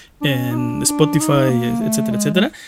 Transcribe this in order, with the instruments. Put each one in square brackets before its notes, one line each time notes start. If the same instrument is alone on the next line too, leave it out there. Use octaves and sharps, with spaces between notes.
[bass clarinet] D4
C#4
D#4
D4
D4
D#4
A#3
A3
G#3
G#3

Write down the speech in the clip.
en Spotify, etcétera, etcétera.